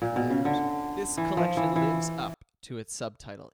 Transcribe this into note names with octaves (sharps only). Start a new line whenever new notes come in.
A#2
B2
C#3
D3
E3
F3
E3
E3